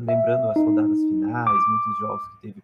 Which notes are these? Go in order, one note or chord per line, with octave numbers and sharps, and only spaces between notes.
E5
D#4
D6